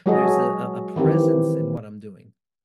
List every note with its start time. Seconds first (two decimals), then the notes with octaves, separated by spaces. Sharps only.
0.06 F#3 G#3 F#4 G#4 A4 D#5
0.96 D#3 E3 C4 G4